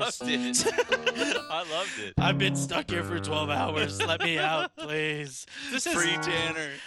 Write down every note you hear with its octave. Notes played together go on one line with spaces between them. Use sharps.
B2
E4
D#2
E4
D4
C#3 F3 C#4
G2
D#3 C#4 F#5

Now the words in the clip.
I loved it. I loved it. I've been stuck here for 12 hours. Let me out, please. This is Free Tanner.